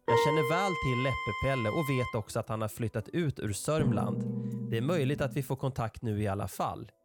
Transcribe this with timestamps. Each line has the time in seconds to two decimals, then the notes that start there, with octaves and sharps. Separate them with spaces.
0.08 A#4 C6
3.79 B2 G3 G#3 A#3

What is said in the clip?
Jag känner väl till Läppe-Pelle och vet också att han har flyttat ut ur Sörmland. Det är möjligt att vi får kontakt nu i alla fall.